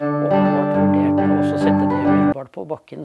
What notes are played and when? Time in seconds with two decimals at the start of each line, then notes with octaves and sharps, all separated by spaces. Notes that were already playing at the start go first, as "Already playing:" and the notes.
Already playing: D3 D4 A4
0.31 G3 D4
0.45 A4
0.74 G2
1.18 D3 G3
1.61 G2 A4
1.90 B4
2.05 D3 G3